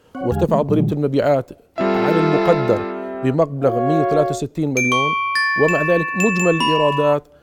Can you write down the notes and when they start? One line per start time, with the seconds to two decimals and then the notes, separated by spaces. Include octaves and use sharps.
0.15 C4 C#5 F#5
0.31 E2 D3 G#3 G4 F5 G#5
0.49 E3 G#3 A3
0.69 A#2 D3 D#3 F3 F#3 G#3
1.78 G3 C4 F4 A4 E5
3.62 F#4 C#5 F5
4.77 D7
4.92 C#6
5.35 A6
5.68 E7
6.20 E7
6.40 E7
6.60 B5